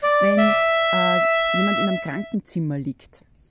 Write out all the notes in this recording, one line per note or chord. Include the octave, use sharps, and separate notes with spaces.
D5
E5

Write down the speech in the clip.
wenn äh, jemand in einem Krankenzimmer liegt.